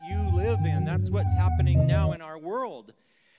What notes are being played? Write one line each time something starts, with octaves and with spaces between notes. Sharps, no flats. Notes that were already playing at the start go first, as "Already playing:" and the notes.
Already playing: G5
E2
G2
G2
D#3
F#3
G2
G2
G5
E2 F#5
E2
C3
D#3 D#5
E2